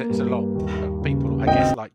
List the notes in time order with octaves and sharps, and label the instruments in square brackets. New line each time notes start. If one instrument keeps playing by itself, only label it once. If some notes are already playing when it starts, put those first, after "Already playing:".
Already playing: [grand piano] A#3
G2
D#2
C#3
G#1 D#5 G5